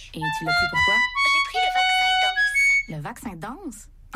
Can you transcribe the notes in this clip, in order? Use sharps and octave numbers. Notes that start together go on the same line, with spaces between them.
A5
F5
B5
C#6
F#5
F#5
G#6
C#7